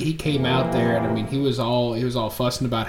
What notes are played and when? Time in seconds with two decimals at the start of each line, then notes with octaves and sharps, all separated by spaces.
0.20 F2 C3 E3 A#3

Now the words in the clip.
He came out there, and I mean, he was all he was all fussing about